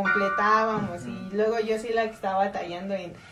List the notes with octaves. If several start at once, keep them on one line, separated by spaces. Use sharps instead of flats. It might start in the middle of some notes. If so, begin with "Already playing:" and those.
D6 F6 F#6 A#6 C7 D7